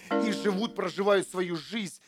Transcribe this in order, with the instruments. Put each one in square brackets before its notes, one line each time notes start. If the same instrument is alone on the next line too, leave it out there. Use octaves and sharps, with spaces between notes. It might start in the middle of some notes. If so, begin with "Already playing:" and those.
[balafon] G#3 C#4 E4 A#4 D5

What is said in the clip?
и живут, проживают свою жизнь.